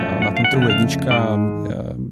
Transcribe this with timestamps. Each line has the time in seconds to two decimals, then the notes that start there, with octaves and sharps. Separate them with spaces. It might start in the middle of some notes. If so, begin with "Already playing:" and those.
Already playing: F#2 F3 A3
0.22 F#5
0.37 F5
0.44 F#5
0.51 F2 C#3 A3
0.62 F#5
0.70 F5
1.11 G#2 G#3 D5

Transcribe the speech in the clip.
na tom trhu jednička e,